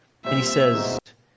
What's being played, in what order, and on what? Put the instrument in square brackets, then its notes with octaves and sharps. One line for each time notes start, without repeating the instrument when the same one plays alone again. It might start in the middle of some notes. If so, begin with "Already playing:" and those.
[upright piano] A#2 G3 C4 [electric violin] E5
[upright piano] B2 G#3 C4 D#4 F#4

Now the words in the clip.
and he says,